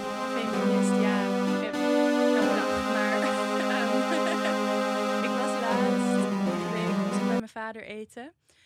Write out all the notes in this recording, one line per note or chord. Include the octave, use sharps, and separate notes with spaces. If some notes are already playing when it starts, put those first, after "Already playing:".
Already playing: G#3 C4
G#3
G3 B3
D4
B3 D4
G#3 C4
G#3 C4
G3 B3
G#3
G3
F3 G#3
F3
G3
G#3
G3 B3